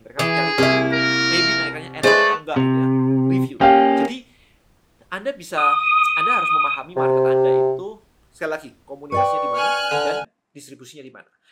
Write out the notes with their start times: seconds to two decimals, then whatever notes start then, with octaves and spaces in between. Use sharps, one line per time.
0.19 E3 G#4
0.58 C2 A#3 E4
0.92 A#4
2.03 G#3 A3 B4 C5 D5 D#5
2.56 C3
3.61 A#3 C#4 G4 F5
5.57 D#6
6.97 C3
9.12 B4 D5 G5 C#6
9.56 G#5 F6 F#6
9.91 D3